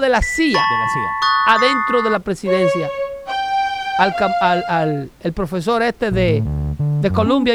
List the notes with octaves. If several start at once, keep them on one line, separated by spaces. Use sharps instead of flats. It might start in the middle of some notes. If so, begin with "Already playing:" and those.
B6
A5 B5 C#6 A6
C#6 D#6 F#6 A6
D#6 A6 C7
C#5
G5
F5
A#1
A2
D2
D3
F#2
C#4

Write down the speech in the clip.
de la CIA, De la CIA. adentro de la presidencia. Al, al- al- el profesor este de, de Columbia